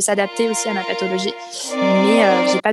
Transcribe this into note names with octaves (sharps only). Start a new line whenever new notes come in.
F4 A#4 F5
C4 D#4 A#4 D5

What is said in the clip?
s'adapter aussi à ma pathologie. Mais euh, je n'ai pas